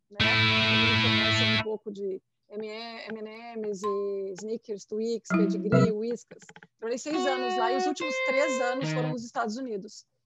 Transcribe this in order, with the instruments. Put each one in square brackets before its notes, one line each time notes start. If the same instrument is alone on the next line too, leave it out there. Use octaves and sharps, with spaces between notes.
[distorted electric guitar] A3 E4
[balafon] C6
F#3 G3 E4
[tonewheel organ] C3 B4 E5 [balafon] F#3 G3 G#4
[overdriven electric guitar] F#4
C5
D#3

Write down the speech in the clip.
né? Todo mundo conhece aí um pouco de M&M's e Snickers, Twix, Pedigree, Whiskas. Trabalhei seis anos lá e os últimos três anos foram nos Estados Unidos,